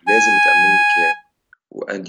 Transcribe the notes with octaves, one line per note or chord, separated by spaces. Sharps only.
G#5